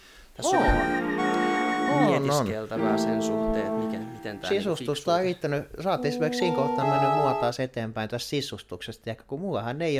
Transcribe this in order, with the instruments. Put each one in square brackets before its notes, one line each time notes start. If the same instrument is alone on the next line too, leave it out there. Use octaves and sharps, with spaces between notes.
[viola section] F3 G#3 A#3 [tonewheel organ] D4 A#6 [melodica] G5
[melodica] F#5 C#6
[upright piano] E3 A#3 G4 [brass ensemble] A3
[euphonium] B3
[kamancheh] A#4 [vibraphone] A5
[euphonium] D3 [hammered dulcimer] G#4 [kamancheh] E5 E6